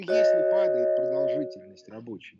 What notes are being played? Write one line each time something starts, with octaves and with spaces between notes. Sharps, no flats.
F#4 C#5 D#5